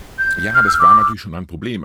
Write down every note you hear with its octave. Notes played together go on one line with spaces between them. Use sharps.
G6
F6
E6
D6